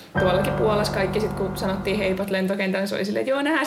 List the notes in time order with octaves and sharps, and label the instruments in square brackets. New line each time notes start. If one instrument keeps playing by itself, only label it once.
[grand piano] D1 G1 D5 G6